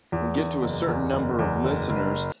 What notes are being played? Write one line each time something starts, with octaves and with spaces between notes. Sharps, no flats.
E2
E2
F#1
E2
F#1
E2
F#1
F#1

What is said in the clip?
and get to a certain number of listeners.